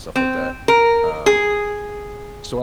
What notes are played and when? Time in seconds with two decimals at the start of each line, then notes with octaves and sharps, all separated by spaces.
0.16 C4
0.68 A#4
1.26 G#4